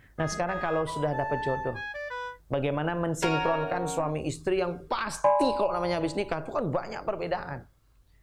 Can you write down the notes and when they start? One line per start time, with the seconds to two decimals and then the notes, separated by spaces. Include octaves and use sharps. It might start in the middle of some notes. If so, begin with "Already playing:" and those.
0.18 G#4
0.46 G#4
0.87 B5
1.13 A5
1.75 G#5
1.94 D5
2.10 B4
3.22 C#4 F#4 A#4
5.24 D5 G#5 B5 C6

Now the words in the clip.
Nah sekarang kalau sudah dapat jodoh, bagaimana mensinkronkan suami istri yang pasti kalau namanya habis nikah itu kan banyak perbedaan.